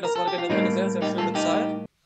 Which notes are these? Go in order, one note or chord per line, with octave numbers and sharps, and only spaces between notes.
A#4
A4
G4
F4
A2 G3 A#3 C4 D#4
D#4 G4
F4 A4
D#4 G4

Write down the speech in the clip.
Das war generell eine sehr, sehr schöne Zeit.